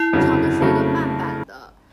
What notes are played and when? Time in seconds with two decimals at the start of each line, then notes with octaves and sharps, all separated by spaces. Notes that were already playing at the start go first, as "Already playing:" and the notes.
Already playing: E4
0.13 G1 F2 C#3 F#3
0.61 F2 C#3 F#3 A3